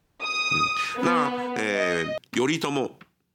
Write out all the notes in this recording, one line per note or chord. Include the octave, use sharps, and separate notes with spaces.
D#6
B3
D#5